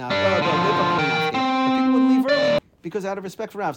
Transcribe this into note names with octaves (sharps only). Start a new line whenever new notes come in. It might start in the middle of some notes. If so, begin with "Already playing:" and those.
G3 D4
D3 F3
A#4 G5
C4
D#2 D5